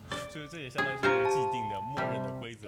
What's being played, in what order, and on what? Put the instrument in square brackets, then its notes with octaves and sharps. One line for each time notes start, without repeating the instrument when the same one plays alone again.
[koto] D5
G#4
[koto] F4 C5 A#5 [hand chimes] G4
[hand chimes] A5
[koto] C3 G3